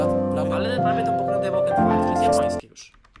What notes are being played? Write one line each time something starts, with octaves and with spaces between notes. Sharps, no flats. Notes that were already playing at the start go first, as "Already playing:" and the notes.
Already playing: G2 F3 C4 D5
C3 F3 C4 F5
F5
D5
D5
G5
F2 F3 A3 D4 F5
A5
F5
D5